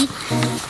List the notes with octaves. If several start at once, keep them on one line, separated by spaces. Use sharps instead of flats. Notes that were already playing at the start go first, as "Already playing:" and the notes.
B2 A#3 D#4